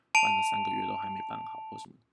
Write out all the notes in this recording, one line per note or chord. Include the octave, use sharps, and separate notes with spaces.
A5 D7 F7